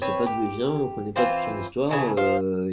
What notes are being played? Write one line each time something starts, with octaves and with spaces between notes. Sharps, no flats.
C4 B4 C#5
G4
E3 C4 F4 C5
C#3 E3 A3
F3 C5 F5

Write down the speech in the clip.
sait pas d'où il vient, on ne connaît pas toute son histoire, euh,